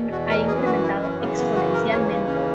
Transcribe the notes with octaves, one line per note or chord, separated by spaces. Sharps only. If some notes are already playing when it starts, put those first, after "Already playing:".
Already playing: E2 B2
F#4
A#4
F#2 E3 G#4
F#4
E4
C#4
F#2 C#3 E3 B3
B3
F#4
A#4
D#2 C#3 E3 C#5
C#4